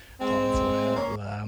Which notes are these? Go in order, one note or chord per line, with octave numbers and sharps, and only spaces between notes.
G#3 C4
A#3 C#4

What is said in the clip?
com fora la